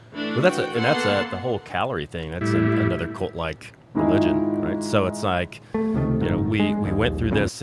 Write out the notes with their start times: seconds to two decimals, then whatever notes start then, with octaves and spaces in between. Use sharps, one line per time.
0.12 E3 A3 D4
0.44 F#4 G5
0.75 A#3 B3 A4 F#5 A5 C6
2.41 A2 G3 E4
3.95 G#2 D#3 G#3 E4 F4
5.74 A3
5.94 C#2 C3 D#3 A3
6.20 F#1 G#2 D#3
6.60 G#3
6.83 D#1 A#1 D#2
7.31 F#2 A#2 C#3